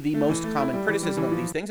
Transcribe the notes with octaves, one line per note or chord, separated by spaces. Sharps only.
A3
E3
A3
E4
G3
E3
G3
E3
F3